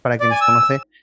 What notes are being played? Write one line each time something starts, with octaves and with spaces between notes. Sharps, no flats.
D5
G#5
E6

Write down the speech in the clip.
para quien nos conoce.